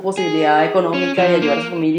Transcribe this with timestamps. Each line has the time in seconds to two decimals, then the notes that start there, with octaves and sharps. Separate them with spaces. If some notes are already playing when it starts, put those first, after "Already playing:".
0.18 G#4
0.94 C#4
1.18 F3
1.42 A#3